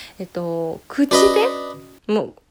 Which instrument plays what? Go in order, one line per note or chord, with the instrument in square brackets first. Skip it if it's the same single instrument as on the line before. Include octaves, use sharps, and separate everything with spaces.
[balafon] C#4 F#4 [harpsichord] D4 B4 D#5